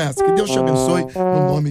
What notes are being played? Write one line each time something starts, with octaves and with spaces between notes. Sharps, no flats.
G4
C3
F#3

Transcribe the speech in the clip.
essa. Que Deus te abençoe no nome